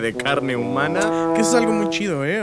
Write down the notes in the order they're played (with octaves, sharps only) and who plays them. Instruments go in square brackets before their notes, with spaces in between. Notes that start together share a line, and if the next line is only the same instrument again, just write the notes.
[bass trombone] B2
G2
E3